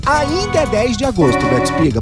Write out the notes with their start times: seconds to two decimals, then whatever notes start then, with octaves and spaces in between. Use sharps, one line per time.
0.12 G#2 B3 F#5 C#6
1.21 E2 C#4 D4 F#4 A5 B5 D7